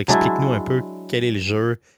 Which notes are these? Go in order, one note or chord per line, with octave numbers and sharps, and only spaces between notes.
F#3 G#3 D4 E4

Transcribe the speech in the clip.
Explique-nous un peu quel est le jeu,